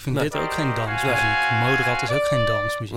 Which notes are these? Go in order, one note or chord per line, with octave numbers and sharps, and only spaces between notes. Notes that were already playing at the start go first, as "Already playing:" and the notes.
F#4 G4 A#4 C5 D5 D#5
C4 F#4 F5 G#5
D5